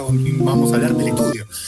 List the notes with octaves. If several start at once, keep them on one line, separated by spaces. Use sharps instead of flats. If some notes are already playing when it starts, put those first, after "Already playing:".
C3
D#3
F4
A#3
B3
D#4
A4
D5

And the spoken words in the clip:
con quien vamos a hablar del estudio,